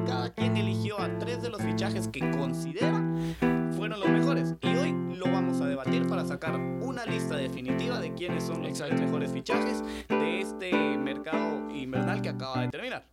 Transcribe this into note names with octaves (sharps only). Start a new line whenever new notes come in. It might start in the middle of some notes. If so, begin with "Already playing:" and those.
Already playing: A2 F3 A3
A2 F3 A3
A2 F3 A3
A2 F3 A3
E3 B3 E4 G4 B4
E3 B3 E4 G4 B4
E3 B3 E4 G4 B4
E3 B3 E4 G4 B4
C3 F3 C4
C3 F3 C4
C3 F3 C4
C3 F3 C4
C3 F3 A3 C4
C3 F3 A3 C4
C3 F3 A3 C4
C3 F3 A3 C4
A3 D4 G4 B4
A3 D4 G4 B4
A3 D4 G4 B4
A3 D4 G4 B4
B2 G3 D4
B2 D4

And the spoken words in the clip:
Cada quien eligió a tres de los fichajes que considera fueron los mejores. Y hoy lo vamos a debatir para sacar una lista definitiva de quiénes son los tres mejores fichajes de este mercado invernal que acaba de terminar.